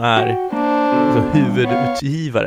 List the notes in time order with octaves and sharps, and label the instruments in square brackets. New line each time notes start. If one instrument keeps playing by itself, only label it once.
[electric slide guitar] F#4 F#5 G5
[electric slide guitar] A#3 [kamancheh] D4 C5
[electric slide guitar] B2 D3
E2 G2
[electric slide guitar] B3 [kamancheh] C#5 F5